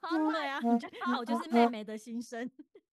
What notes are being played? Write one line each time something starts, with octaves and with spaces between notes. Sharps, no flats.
E4
D#4
A#3
B3
A#3
A#3